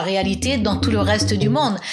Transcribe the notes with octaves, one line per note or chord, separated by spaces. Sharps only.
E2
F2
E2
F2
F#2
G2
F#2
G2
C#3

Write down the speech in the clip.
réalité dans tout le reste du monde.